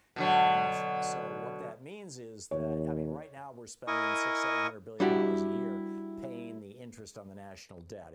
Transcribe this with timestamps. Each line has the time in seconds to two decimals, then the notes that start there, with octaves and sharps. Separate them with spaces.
0.16 B2 D3 F#3
2.51 D#2 C#5
3.87 E4 A#4 D#5 G#5 C#6 D#6
5.00 G3 D4 E4 F#4 G4